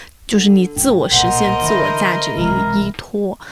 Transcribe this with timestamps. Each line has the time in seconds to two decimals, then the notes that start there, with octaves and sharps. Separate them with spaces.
0.29 D3
0.76 G#2 D4 G5
1.11 B1 A#2 A#4 C5 D#5 F#5
1.61 D3 E3 E5 B5 A#6
2.38 B1 C3 E3 G#3 A#4